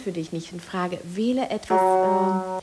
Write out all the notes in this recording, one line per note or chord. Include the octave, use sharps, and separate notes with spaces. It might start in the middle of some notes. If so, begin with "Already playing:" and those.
F#3